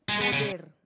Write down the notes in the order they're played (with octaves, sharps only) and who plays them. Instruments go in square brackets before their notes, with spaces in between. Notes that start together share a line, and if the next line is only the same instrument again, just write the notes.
[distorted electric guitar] G#3
B3
C#3